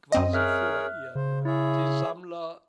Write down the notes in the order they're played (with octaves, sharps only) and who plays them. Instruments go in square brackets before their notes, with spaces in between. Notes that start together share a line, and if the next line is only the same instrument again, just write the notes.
[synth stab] F#2 C4 D#5
[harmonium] G#4 A#4 C#5 [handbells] E5 F6 F#6
[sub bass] C#3 [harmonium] C5
[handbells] E4 [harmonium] G#4 C#5 E5